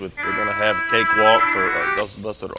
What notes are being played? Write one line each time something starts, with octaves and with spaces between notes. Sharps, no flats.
D4
E4
D4
E4
F#4
G4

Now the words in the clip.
With, they're going to have a cake walk for uh, those of us that are